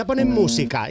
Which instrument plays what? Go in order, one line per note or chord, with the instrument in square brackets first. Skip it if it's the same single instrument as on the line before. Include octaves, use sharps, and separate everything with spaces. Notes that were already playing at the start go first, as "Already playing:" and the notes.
[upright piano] A#2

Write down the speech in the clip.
a poner música